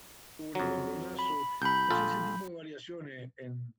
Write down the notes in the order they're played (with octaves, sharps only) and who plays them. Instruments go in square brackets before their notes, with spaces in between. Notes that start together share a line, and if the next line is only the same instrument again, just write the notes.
[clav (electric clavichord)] F2 F#3
[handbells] B5
[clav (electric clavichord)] C2 [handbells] B5 G6
[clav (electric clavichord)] A#1 F4 A4